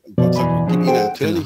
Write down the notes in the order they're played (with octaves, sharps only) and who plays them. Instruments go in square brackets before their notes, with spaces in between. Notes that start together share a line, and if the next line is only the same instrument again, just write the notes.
[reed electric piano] F#2 B2 D5 [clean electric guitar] F3
[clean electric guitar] E2 G#5 B5
D3 F3 G#4
[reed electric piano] G#4 A4 C5 [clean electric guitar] F#5 G5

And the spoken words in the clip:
Und Gott sagt, oh, gib ihnen einen König.